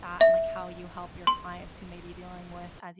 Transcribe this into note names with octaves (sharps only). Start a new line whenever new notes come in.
E5
C6